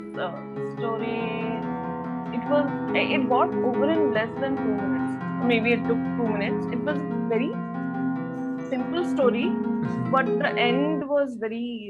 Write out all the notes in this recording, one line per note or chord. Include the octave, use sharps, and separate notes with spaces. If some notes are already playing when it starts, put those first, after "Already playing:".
Already playing: G#3 E4
C#3
E4
C#3
C#3
E2
F3
E2
E2
F3
E2
E2
C3
E3
G#2
G#3
G#2
G#2
G#2
G#2
E3
F2
F2
C3
F2
F3
F2
F3
F2
F3
G#2
G#2
E4
F3
A#3
F3
F3
C3
C3
E3
C3
E3
F2
F2
G#3
A#3
A#3
F3
E4
G#4
F3
F3